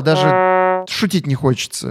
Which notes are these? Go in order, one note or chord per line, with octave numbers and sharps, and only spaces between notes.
F#3